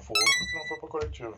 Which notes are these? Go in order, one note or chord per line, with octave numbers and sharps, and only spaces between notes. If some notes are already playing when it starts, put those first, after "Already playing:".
E6
C7
C#6
B6